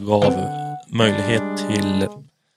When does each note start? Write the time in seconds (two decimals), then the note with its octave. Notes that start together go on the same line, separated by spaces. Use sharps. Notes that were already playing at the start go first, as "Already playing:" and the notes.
0.22 D3 E3 C4 F#5
1.02 G3 G#3 D4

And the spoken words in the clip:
gav möjlighet till